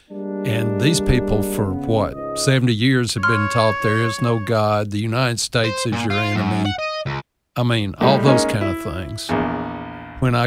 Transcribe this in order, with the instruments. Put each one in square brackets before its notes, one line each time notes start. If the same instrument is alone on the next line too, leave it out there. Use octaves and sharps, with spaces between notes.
[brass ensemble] G3 G#3 A#3 D4
C#3 B3
C#2 G#2 D#5
[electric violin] C#5 [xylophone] C6 F6
[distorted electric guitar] C5
A#2
F4
F#2
F#5
D#5
C#2
[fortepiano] A2 G3 G#3
G#3 A#3 C#4 D#4
E4
A#1 E2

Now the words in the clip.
And these people, for what, 70 years, had been taught there is no God, the United States is your enemy. I mean, all those kind of things. When I